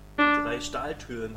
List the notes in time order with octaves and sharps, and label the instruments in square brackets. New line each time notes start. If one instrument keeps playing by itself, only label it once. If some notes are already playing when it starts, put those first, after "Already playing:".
[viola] D4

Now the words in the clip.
die drei Stahltüren.